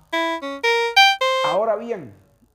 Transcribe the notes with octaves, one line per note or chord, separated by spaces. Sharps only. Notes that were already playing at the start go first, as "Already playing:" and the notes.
E4
C#4
A#4
G5
C5